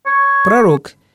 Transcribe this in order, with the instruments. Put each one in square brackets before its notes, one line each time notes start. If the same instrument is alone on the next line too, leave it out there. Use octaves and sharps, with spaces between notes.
[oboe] C#5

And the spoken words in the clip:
Пророк–